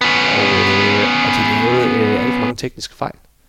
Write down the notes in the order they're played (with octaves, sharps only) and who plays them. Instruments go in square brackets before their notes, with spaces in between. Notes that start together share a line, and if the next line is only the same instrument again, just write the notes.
[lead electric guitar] B3 C#4